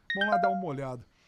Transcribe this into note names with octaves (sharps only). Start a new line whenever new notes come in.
A#6
G6
F5
F5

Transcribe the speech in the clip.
Vamos lá dar uma olhada